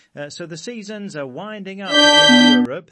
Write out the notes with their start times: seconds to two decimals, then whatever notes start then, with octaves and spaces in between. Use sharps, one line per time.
1.91 D4 D6 G6 B6
2.29 B3